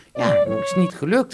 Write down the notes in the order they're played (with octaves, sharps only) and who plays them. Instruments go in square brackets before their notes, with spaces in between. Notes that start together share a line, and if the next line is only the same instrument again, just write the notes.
[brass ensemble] B2 D5
A2 E3 C#5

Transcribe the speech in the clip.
Ja, het is niet gelukt.